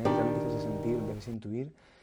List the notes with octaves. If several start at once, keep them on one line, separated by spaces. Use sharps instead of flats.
B2 D#3 D4 G4 D5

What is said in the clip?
es, ya lo empiezas a sentir, lo empiezas a intuir.